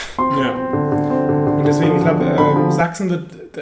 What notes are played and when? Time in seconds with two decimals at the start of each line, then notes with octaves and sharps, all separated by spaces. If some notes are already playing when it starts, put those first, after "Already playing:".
0.18 C4 C6
0.37 C4
0.55 C4
0.73 D3
0.92 D3
1.10 C4
1.29 D3
1.47 D3
1.65 D3
1.83 F3
2.01 D3
2.20 C4
2.38 D3 B5
2.56 F3